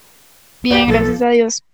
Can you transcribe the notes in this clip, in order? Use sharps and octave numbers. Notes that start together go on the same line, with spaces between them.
F#4 G4 B4 D5
B1 F3 A4